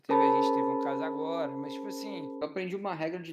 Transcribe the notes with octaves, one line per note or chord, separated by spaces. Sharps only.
C#4 G#4 A#4 C5 A5 B5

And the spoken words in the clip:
Teve, a gente teve um caso agora, mas tipo assim, Eu aprendi uma regra de